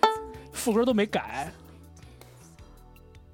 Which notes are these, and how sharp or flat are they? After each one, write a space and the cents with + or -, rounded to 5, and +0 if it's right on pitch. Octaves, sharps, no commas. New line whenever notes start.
A4 +0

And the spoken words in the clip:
副歌都没改。